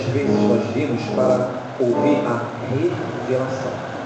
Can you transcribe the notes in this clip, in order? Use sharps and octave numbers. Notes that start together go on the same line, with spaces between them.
F2 D#3 G#3
F#2 D#3 G#3
D3 G#3 B3 D4